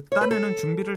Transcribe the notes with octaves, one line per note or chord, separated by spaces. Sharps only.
C#5
B4
A4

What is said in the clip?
딴에는 준비를